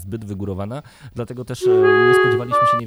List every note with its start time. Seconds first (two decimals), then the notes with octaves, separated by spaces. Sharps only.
1.62 F#4
1.83 G#4
2.52 D5